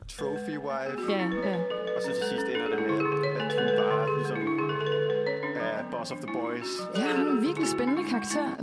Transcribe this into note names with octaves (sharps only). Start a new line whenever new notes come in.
G#3 B4
G#3
A3
A3
B3 G#4
F#4
F#3 E4
C#4 E4
B4
F#3
C#5
A3 B4
F#3 A4
F#3 B4
C#4
B4
G#3 A4
C#4
D4 A4
G#4
G#3
E4
D3 E4
G#4
D3
G#4
D3 C#5
A3 A4
B4
G#3 A4
B4
G#3 A4
D3
D3 G#4
G#3
E4
D4
E4
D3 G#4
A4
D3
A4
B4
D3 A4
G#3 B4
C#4 C#5
C#4 D4
F#3
B3
E3
D4
A3 E4
D4
C#4 F#4
F#3
F#3 A4
G#4
C#4 F#4
G#3 G#4
D3
E4
A3 F#4
A3
D4
G#3 E4
G#3
A3 E4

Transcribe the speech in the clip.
trophy wife. Ja, ja. Og så til sidst ender det med, at, at hun bare ligesom er boss of the boys. Ja, hun er en virkelig spændende karakter.